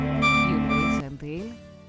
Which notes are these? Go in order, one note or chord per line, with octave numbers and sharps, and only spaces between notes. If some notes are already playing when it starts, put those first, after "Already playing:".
Already playing: D2 D3 A3 C4
D6
D6